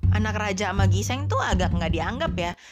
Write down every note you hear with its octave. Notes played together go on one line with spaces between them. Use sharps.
F#2
G2
F2
F2
F#2
F#2
F2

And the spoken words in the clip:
Anak raja sama Giseng tuh agak nggak dianggap ya.